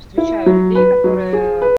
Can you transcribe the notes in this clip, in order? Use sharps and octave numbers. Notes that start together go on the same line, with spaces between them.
E4
F#3
B4
F#3
G#4
B4